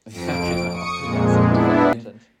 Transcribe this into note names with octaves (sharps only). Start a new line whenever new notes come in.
F2 D7
C#6 D#6 C#7
F2 A#2 G#3
B3 D4 E4